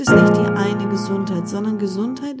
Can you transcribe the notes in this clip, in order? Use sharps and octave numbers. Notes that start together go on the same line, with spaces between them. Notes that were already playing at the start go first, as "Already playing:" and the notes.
A#2 F3 G#3 F6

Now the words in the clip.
es nicht die eine Gesundheit, sondern Gesundheit